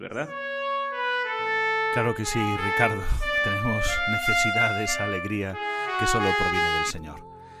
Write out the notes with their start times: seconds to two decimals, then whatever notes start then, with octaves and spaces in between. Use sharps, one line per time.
0.26 C#5
0.92 B4
1.25 A4
2.24 G#4
2.57 A4
3.22 D5
3.55 D5
3.88 F5
4.21 F5
4.55 F5
4.87 D5
5.54 G#4
5.87 F#4
6.19 G#4
6.52 G#4